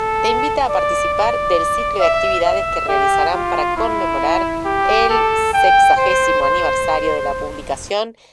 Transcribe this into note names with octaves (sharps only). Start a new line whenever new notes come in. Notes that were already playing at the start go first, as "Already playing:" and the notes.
Already playing: A4
D5
D5
E5
E5
G4
F4
E4
G4
A4
G5
C5
C5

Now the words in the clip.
te invita a participar del ciclo de actividades que realizarán para conmemorar el sexagésimo aniversario de la publicación